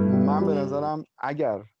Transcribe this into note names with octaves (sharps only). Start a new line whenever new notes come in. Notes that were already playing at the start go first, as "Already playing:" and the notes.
Already playing: G2 A3 B3 E4
G3
G3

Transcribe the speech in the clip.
من به نظرم اگر